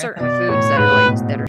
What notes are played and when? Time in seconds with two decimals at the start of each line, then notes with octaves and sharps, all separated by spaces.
0.20 B2 D5
0.49 A2 C#5
0.77 G#2 B4
0.92 A2
1.06 B2